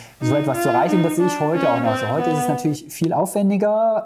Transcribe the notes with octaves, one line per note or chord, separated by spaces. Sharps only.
D#4
F4
D#4
D4
C#4
C4
B3